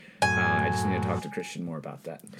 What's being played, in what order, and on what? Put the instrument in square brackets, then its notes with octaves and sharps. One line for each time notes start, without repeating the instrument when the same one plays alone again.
[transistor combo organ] F#2 A2 [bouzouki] G#5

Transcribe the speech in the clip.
Uh, I just need to talk to Christian more about that.